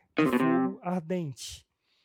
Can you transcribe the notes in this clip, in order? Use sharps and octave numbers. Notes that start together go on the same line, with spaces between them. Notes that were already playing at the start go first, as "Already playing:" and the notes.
D#3
C3
B2
C3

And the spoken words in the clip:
de fogo ardente.